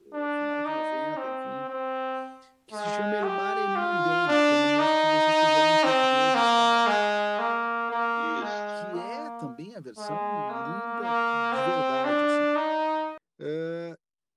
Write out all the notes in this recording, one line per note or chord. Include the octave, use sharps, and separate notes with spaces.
D4
D#4
C4
C4
G#3
G4
F4
D4
D#4
C4
A#3
G#3
A#3
A#3
G#3
A#3
G#3
A#3
A#3
C4
D4
D#4